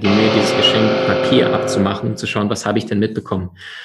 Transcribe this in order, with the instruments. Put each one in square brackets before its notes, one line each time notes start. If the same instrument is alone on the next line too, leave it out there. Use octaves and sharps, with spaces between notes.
[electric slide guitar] F#4 G#4 A4 C5 C#5 E5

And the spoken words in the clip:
die Mühe, dieses Geschenk Papier abzumachen, um zu schauen, was habe ich denn mitbekommen.